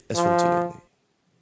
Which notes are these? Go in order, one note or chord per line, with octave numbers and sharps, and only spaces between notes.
F3